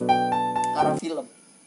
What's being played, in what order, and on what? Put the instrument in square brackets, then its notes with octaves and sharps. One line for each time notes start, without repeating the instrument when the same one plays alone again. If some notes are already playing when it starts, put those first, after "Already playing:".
Already playing: [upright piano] B2 F#3 B3 D4 A4
[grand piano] G5
A5
A5
[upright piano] D3 F#3 A3 C4 [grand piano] G5